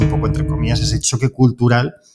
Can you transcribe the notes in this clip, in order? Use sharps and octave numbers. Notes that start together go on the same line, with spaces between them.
G1 C2 D3 D#3